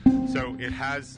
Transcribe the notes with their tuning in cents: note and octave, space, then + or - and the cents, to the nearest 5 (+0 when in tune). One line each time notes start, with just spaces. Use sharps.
C4 -5